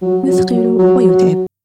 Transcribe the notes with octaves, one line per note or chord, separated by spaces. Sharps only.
F#3
F#3
F#3
F#3
F#3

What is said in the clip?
يثقل ويتعب.